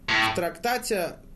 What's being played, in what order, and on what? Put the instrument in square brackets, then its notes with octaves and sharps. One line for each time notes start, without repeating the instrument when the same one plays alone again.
[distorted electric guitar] A2